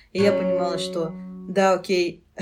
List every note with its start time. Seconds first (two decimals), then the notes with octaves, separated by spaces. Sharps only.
0.18 F#3 C#4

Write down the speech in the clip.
И я понимала, что да, окей,